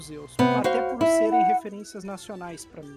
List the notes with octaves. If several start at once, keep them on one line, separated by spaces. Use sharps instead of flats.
C3 B3
F#4 C5 F5
E4 E5
F#5